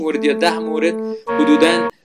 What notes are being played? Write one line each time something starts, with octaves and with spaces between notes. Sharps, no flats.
A3
A#3 A#4 C#5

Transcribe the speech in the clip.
مورد یا ده مورد حدودا